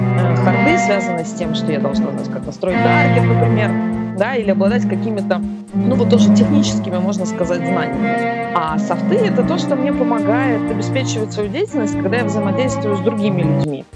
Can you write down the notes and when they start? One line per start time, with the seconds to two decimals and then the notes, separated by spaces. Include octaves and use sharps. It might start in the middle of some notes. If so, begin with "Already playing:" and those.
Already playing: B2 G3
0.47 A#3
1.22 C3 E3 G3 A3
2.71 A#2 F3 A#3
3.47 A3
4.21 A#2 G3 G#3
5.72 A2 F#3 G3
6.10 G#3
6.46 G#3
6.84 G#3
7.22 C3 F3 A3
7.59 A#3
7.97 A#3
8.71 C3 D#3 F#3 G#3
9.10 G#3
9.47 D4
10.22 A#2 F3
11.72 A2 E3 G3 D4
12.10 C#4
13.22 C#3 E3 G3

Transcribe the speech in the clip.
э, харды связаны с тем, что я должна знать, как настроить таргет, например, да, или обладать какими-то, ну вот тоже техническими, можно сказать, знаниями. А софты— это то, что мне помогает обеспечивать свою деятельность, когда я взаимодействую с другими людьми.